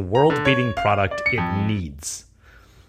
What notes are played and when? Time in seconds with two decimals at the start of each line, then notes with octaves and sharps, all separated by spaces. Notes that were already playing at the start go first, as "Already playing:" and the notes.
0.15 A#5
0.30 D3
0.45 C#5
0.77 F5
1.11 D5
1.26 C#7
1.38 F2